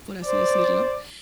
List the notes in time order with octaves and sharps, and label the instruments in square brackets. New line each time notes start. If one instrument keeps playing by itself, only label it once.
[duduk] C5 [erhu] D5